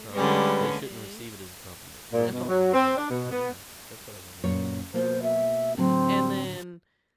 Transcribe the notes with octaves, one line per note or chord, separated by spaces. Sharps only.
D3 G3 G#3 C#4 B4
A#2
B2
F#3
C4
D4
B2
B3
F#2 A#2 C#5
B2 A#3 C5
E5
A2 D3 F#3 C4